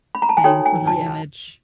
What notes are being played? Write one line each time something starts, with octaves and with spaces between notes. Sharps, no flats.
B5
A#5
A5
G#5
D#4 F#4 A4 C#5 G5
G#5
A5